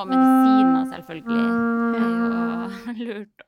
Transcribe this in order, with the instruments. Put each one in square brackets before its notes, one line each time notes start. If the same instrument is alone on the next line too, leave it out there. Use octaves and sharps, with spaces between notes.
[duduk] C4
A#3